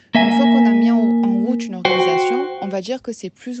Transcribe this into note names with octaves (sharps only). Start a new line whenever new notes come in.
A#3 E5 G#5
F#4 C5 G5